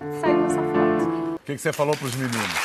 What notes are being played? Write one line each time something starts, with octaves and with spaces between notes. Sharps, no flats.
D3
F3 A3 D4 F4
D3
F3 A3 D4 F4
E3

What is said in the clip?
saiu essa foto. O que, que você falou para os meninos?